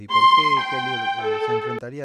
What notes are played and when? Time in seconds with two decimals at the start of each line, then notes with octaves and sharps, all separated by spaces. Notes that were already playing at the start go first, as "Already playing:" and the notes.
0.11 C6
0.60 G5
1.23 A4